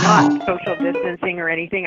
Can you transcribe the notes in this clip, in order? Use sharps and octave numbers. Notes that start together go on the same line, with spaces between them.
F3
D4
F5
D#5
C#4
B4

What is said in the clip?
not social distancing or anything.